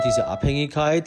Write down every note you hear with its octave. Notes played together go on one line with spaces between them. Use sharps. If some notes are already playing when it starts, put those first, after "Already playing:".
Already playing: E5